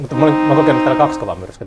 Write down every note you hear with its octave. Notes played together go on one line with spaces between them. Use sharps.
C4 D#4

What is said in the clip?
mutta mä, olin, mä oon kokenut täällä kaksi kovaa myrskyä.